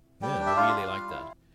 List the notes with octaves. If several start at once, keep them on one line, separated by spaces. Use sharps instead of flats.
G3 G5
D4
E5
F4 F5
F4
G3
E4